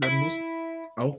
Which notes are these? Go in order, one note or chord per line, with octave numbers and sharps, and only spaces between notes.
E4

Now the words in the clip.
werden muss, auch